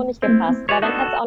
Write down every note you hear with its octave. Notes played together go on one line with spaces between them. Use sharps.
C4 E4
F#4 B4 C#5 D5 E5
B3 D4 D#4 F#4 A4